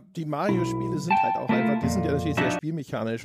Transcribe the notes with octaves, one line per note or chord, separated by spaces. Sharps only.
B1 E4
G5 A5
A3 A#3 E4 F4
F2 A#2
F3 B3 D4 D#4 F#4 E5